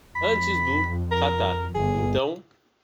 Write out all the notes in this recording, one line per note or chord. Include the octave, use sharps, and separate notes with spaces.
F2 B5
A#4
G1 G#4